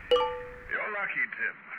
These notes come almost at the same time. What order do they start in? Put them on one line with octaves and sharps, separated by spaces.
B4 D6 A5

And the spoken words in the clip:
You're lucky, Tim.